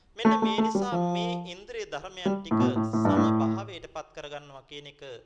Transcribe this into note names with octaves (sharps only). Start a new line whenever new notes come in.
A3
A3
A3
G3
F3
G3
A2
B2
A2
A2
G2
A2